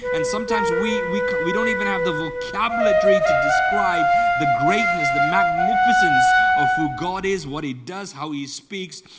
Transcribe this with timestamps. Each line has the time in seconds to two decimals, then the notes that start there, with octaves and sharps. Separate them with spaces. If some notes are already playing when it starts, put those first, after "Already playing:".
0.02 B4
0.48 A#4
0.71 B4
2.69 F5
2.80 D#5
3.03 D#5
3.21 D#5
3.25 F5
3.49 F#5
3.72 F5
4.65 F5
5.57 F#5